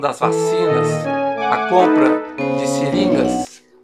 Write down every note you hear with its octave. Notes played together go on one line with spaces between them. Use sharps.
E3 A4
A#2 D#3 D#5
C#4 G#5
A3 F#5 G#5 D6
D#4 A4 B4
C#3 B3 C5
A#1 D4 C#5
B1
F#5